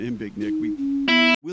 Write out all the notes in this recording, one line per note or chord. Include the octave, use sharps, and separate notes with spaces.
E4
D#4
C#4
B3 E4